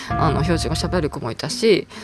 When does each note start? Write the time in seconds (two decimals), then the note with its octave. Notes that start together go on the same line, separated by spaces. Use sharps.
0.10 G#1 C#2 A2 F5 D6 G#6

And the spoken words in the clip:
あの、表示が喋る子もいたし、